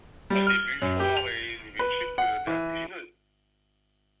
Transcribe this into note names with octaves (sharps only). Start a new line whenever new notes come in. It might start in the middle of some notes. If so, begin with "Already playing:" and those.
G3
F6
F#2
G4
F7
B4
F#5
E3